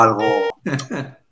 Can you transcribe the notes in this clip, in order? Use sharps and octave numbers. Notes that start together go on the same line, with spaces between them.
A#4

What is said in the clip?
algo,